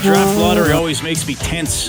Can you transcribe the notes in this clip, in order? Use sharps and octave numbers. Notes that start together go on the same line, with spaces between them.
G3
G#3
D3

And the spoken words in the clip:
Draft lottery always makes me tense.